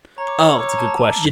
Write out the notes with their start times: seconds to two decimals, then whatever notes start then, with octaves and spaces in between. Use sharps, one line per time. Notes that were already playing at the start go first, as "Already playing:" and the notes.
0.18 C#5 A#5
0.28 D6
0.39 F6
0.48 E6
0.59 C#5 D6
0.69 A#5
0.78 A5
0.88 A#5
0.98 A5